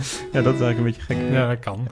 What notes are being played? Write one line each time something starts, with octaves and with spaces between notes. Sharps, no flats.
F#4 G#4
F#2 D#3 G3 E4 F#4
G#2 D#3 F#3 B3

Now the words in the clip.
ja, dat is eigenlijk een beetje gek. Ja, dat kan.